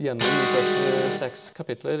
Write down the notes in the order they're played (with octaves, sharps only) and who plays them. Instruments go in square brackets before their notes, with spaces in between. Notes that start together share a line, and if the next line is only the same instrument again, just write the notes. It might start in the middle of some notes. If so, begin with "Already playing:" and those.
[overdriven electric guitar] D#3 G3 [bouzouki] G#3 F#4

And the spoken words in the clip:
gjennom de første seks kapitler